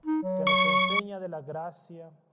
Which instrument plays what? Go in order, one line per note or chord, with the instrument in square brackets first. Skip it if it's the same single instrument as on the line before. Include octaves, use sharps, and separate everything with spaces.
[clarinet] D#4
F#3
[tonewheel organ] C#6